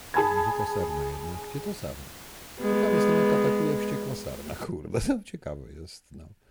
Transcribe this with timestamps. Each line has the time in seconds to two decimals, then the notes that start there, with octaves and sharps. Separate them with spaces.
0.14 G#4 A5 B5 G#6
2.61 G#3 B3